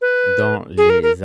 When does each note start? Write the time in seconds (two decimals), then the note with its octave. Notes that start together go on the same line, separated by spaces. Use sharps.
0.01 B4
0.78 G#4
0.90 A#4
1.03 A#4